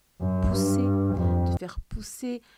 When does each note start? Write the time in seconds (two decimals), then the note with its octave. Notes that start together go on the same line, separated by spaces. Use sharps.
0.21 F#2
0.53 G2
1.16 F2